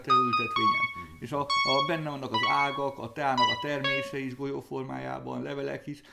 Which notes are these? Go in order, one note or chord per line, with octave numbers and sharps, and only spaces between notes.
D#6
D#6
C#6
C#6
B5
C#6
B5
C#5